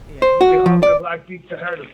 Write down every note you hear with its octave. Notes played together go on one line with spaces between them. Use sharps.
C5
F#4
F3
D5